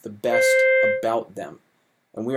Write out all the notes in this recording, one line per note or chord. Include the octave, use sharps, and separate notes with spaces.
C5